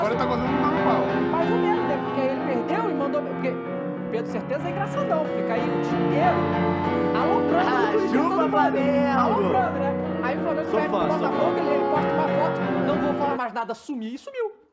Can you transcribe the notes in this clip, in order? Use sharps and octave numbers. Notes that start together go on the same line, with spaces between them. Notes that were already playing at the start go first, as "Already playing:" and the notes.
Already playing: E2 B2 G3
E2 B2 G3
C#2 B2 G3 C4
C#2 B2 G3 C4
F3 G#3 C4 F4
F3 G#3 C4 F4
B2 G#3 C4
B2 G#3 C4
A2 F3 A#3 D#4
A2 F3 A#3 D#4
C3 F3 A#3
C3 F3 A#3
D3 F#3 B3
D3 F#3 B3
D2 C#3 F#3
D2 C#3 F#3
A2 F#3 B3
A2 F#3 B3
D2 D3 F3 A#3
D2 D3 F3 A#3
F#2 D3 F3 A3 D4
F#2 D3 F3 A3 D4
E3 G#3 B3 D4
E3 G#3 B3 D4
E3 A3 D4 F#4
E3 A3 D4 F#4
C3 E3 G#3
C3 E3 G#3
F#2 C#3 F#3 B3
F#2 C#3 F#3 B3
F#2 D#3 F#3 B3
F#2 D#3 F#3 B3
A2 F#3 A#3 D#4
A2 F#3 A#3 D#4
F3 A3 D4 F#4
F3 A3 D4 F#4
B2 G#3 C#4 F4 G#4
B2 G#3 C#4 F4 G#4
C#2 C#3 F#3 A#3
C#2 C#3 F#3 A#3
A#2 G3 C4
A#2 G3 C4
A#4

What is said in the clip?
agora tá gozando com o próprio pau. Mais ou menos, né? Porque aí ele perdeu e mandou. Porque o Pedro Certeza é engraçadão, fica aí o dia inteiro. Aloprando no Ah, Twitter chupa, todo mundo. Flamengo! Aloprando, né? Aí o Flamengo perde fã, pro Botafogo, ele, ele posta uma foto, Flamengo não vou falar mais nada, sumi e sumiu.